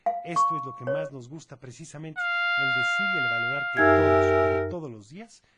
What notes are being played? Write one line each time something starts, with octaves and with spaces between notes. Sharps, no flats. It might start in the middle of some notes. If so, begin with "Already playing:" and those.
F5
C#6
C#5
F5
F#2 D#4 G4 A#4 E5 G#5 E6 G#6